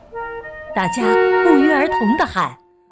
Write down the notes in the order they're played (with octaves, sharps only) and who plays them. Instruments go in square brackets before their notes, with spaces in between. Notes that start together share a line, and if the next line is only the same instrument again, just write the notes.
[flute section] A#4
D#5
A#5
[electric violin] F#4 [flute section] A#4
[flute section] A#4
D#5
A#5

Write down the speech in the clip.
大家不约而同的喊。